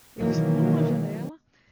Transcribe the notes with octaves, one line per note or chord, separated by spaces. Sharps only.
B2 D#3 E3 F#3 A#3